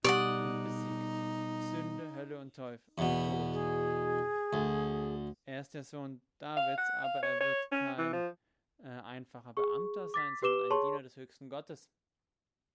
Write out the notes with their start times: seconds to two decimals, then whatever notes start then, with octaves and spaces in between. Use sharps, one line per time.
0.04 B2 G3 D#4 G4 D5 D#5 F#5
2.98 E2 B2
3.53 G#4
4.53 D2
6.57 F5
6.78 F#5
7.04 F5
7.23 C#5
7.41 C#5
7.72 C#4
7.98 E3
8.13 F3
9.57 G#4 C#6
10.14 D6 A6 B6
10.42 G4 B4 D6 E7 G7
10.70 G#4 C#5 A5 C6 C#6